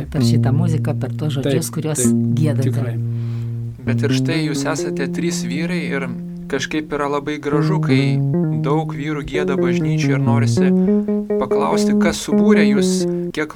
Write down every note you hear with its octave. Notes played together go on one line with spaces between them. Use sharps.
C3
A#2
A#2
A#2
C3
D#3
C#3
F3
D#3
C3
C#3
F3
D#3
F#3
F3
D#3
C#3
A#2
F#3
G#3
G#3
G#3
G#3
G#3
G#3
G#3
F#3
F3